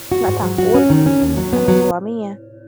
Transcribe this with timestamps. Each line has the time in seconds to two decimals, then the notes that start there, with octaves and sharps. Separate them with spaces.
0.12 F#4
0.27 G#2
0.43 F#3
0.58 F#4
0.74 C#4
0.90 D#3
1.06 C#4
1.22 D#2
1.37 F#3
1.53 B3
1.68 F#3